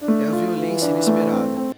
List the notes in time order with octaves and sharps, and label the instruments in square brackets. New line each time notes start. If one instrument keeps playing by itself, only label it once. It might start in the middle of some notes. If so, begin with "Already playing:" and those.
Already playing: [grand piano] D4
A3
F4
[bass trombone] E3 [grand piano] F4
[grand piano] D4
A3
C4
C4